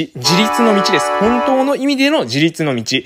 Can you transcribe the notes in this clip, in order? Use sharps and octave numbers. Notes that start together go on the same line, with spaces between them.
D4 F#4 A4 D5 G#5 B5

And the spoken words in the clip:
自立の道です。本当の意味での自立の道。